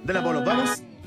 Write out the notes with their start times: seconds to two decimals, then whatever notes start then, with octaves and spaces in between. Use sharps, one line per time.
0.15 B3
0.50 G#4 B4 D#5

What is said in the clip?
del Apolo. Vamos